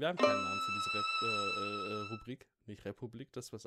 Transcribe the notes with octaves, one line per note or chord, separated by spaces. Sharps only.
C4 D5 E6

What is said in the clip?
Wir haben keinen Namen für diese Rep äh, äh, Rubrik, nicht Republik, das ist was